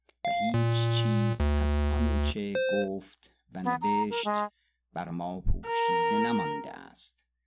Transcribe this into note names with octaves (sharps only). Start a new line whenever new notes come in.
F5
A#2
D2
C5
B3
A#5
A#4
G#3
A#4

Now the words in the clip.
و هیچ چیز از آنچه گفت و نبشت بر ما پوشیده نمانده است